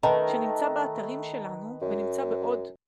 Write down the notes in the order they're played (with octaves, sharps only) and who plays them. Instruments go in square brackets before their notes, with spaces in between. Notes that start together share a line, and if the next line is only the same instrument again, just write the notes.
[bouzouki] D#3 [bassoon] A3 [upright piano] B4 A5 A#5
[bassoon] F#2